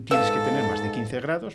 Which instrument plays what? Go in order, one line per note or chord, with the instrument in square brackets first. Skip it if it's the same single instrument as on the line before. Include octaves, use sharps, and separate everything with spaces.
[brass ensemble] G#2 [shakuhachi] A4 [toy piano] B4 F5 [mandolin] E6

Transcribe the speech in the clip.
tienes que tener más de 15 grados,